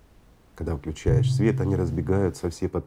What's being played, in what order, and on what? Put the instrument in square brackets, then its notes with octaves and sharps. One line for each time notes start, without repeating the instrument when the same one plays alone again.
[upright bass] A2 C3